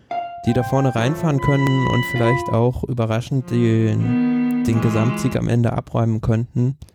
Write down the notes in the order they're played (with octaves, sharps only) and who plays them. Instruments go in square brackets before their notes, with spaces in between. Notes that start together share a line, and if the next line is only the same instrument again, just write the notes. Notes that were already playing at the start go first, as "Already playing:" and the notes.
[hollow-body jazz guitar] F5
[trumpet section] C5 G5
[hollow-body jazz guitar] F#2 F3 [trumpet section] A3
[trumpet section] B5
[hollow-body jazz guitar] F4
[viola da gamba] F3
D#3 B3
E3 G#3 F4